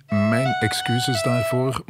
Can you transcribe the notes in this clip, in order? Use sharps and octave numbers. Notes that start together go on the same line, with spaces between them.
E5
F#5
F#5
E5